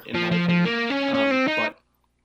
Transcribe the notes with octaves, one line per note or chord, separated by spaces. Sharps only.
F3
F3
F3
A#3
C#4
C#4
C4
D#4